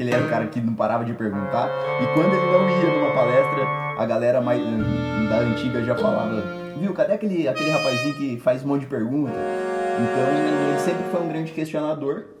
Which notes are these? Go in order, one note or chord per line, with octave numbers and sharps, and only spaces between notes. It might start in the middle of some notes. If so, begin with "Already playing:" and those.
D#3
C#3 C5
D3 C#6
D4
E2 B2 D4 A4 F6
A2 F3 G#3 F4 A#4
D#5
F#3 G#3 A#3